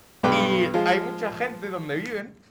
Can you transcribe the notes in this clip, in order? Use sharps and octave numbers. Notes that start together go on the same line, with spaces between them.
B1 G2 B4 G5 D6
F3 G#3 F4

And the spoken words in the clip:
Y hay mucha gente donde viven,